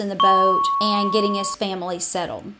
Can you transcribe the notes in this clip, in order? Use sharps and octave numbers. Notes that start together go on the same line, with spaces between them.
C#6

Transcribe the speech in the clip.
in the boat and getting his family settled